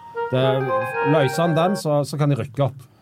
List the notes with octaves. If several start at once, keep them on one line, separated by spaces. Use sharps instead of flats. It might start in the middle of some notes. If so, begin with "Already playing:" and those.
Already playing: A#5
A#4
G#4
G5
C5 G#5
G#5
A#4 G#5
G5
G5
C#5
C#5
A#4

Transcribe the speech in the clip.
Det, løser han den, så, så kan de rykke opp.